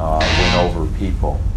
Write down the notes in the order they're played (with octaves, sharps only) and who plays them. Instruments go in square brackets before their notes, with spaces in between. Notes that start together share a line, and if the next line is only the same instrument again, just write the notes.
[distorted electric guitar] G#2
A2
D#3
A#2